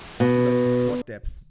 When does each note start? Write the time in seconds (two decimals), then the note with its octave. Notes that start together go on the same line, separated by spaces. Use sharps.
0.20 B2